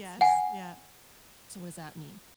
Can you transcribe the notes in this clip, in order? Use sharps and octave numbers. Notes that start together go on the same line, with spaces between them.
F#5 G#5